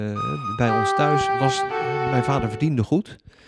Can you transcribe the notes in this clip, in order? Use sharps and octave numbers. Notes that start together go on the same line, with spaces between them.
D#6
G4
F#4 A4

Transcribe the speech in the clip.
bij ons thuis, was eh, mijn vader verdiende goed.